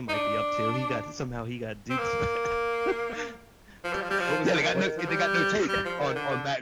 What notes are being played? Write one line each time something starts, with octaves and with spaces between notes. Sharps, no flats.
D#4
D4
C4
A#3
F3
G3
F3
G3
F3
D#3
F3
D#3
F3
G3
G3
F3
D#3
D3
D3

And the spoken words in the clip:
might be up to. He got somehow he got duped. what was Yeah, they got no what's they got no tape on, on Matt